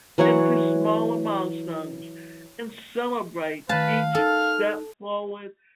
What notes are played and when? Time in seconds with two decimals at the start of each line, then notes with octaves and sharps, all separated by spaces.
0.18 E3 F#3 C#5 F#5
3.69 D#3 A3 B4 F5 A5
4.15 D#4 A4 A#4 F6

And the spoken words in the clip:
into smaller milestones and celebrate each step forward